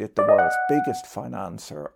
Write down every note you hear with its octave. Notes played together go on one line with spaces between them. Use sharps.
D5
D#5
F#5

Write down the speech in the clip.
it the world's biggest financer